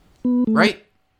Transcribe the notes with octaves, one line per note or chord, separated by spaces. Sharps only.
B3
A3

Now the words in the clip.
Right?